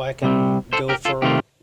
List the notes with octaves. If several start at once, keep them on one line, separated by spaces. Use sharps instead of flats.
C3 G3 C4
A4 C5
G4 A#4
F4 A4
C3 D#3 A3 C4 F4 G4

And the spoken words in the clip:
I can go for